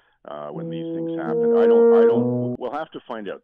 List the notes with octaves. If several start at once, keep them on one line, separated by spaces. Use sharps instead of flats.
E3
A#3
B2